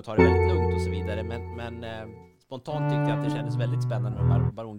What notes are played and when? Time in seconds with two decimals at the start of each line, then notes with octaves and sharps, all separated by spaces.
0.18 F2 F#4 A4 A#4 A5 C#7
2.72 D3 D4
3.41 B2
4.15 E2 B2